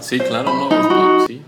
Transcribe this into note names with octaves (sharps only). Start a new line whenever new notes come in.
C5
B5
D#4
F#4